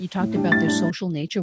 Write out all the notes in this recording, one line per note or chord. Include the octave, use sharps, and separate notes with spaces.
A2
G3 D4
A2 A6
G3 D4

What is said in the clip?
You talked about their social nature.